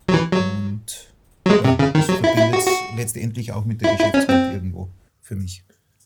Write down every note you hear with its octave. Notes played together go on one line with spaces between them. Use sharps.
F#3
E3
F#3
F#3
G#3
C3
C#3
D#3
F#3
E4
E4
F#4
F#4
E4
E4
C#4
C4